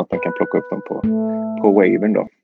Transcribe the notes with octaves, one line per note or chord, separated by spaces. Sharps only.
B4
A3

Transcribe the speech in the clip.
Att man kan plocka upp dem på, på wavern då.